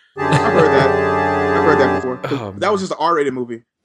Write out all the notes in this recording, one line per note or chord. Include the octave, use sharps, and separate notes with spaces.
F#2 D3 G4 G#4 A5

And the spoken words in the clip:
I've heard that. I've heard that before. Oh, that was just an R-rated movie.